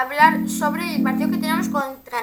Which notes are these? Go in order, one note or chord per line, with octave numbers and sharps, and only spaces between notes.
F#3 A3 C4 D#4
F#3 A3 C4 D#4